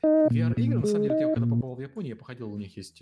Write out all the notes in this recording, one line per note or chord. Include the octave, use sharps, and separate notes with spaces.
D#4
A#2
A#2
G#3
D#4
A#2